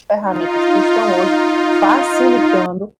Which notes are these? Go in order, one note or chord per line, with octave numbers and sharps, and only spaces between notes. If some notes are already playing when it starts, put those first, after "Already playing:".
D#4 F4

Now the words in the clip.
ferramentas que estão hoje facilitando